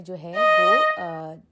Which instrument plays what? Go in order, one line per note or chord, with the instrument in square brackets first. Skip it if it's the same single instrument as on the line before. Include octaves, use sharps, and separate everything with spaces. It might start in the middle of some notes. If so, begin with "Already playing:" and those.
[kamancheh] D#5